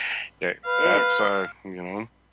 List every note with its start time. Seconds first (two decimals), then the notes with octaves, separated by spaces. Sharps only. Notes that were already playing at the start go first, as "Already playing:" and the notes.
0.67 B4 F5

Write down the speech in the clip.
yeah, that's uh, you know,